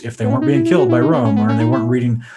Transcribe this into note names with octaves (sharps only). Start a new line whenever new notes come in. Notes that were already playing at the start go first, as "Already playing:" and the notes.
B3
C#4
D#4
E4
E4
F#4
E4
D#4
B3
C#4
B3
C#4
D#4
E4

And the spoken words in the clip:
if they weren't being killed by Rome or they weren't reading